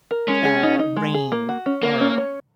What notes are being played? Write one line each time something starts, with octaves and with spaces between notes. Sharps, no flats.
A#4
G#3 C#4
G#4
D#4
D#4
G#3
G#4
A#3
F#4
C#4
A#3 A#4
C#4
C#5